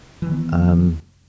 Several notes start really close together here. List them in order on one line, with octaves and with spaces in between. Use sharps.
E3 D#3 B3